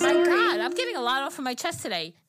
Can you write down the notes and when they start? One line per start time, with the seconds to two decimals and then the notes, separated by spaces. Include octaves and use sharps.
0.01 F4 D#5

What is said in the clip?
My. God, I'm getting a lot off of my chest today.